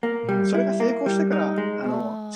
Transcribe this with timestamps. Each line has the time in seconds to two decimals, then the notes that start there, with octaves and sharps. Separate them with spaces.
0.03 A#3
0.29 G3
0.54 E4
0.80 A#3
1.06 G3
1.32 D#4
1.58 G#3
1.84 B2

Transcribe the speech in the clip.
うん。それが成功してから、ああの、ー。